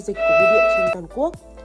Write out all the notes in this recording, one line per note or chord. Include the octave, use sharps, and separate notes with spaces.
E5